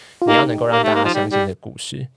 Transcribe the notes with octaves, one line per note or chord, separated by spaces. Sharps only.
F4
A#3 D#4 G4
A#3
A3
A#3
F3
G3
G3